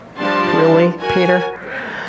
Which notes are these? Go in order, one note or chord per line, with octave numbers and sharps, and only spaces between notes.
F3 G3 D4 A5 C6
F#4 A#4 G#5